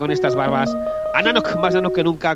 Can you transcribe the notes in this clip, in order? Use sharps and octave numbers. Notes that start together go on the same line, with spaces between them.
F#4
D#5
A#3
D#5
D#5
D#5
D#4
D#5
F#4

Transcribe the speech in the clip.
con estas barbas, a Nanok, más Nanok que nunca,